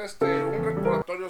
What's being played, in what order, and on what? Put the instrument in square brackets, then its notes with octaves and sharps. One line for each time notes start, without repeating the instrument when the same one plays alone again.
[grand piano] C#3 [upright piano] A4
[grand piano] C#4
E2
G3
[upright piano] A#4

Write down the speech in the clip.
este un recordatorio